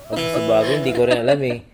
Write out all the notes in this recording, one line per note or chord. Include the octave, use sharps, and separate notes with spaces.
E3